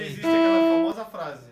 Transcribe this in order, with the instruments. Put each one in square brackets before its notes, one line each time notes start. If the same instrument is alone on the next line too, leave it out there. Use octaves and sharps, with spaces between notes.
[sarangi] E4